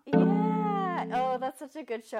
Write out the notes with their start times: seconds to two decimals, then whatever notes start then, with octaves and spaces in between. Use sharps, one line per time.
0.13 F3 G#3 C4 A4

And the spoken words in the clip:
Yeah. Oh, that's such a good show.